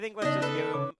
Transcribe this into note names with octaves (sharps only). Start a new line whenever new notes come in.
C#3 B3 D4 D#4 D#5
A4 B4
C#3 C#5 D6